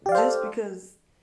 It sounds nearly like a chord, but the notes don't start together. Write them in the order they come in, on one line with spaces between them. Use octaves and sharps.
G4 D5 F5 C5 A4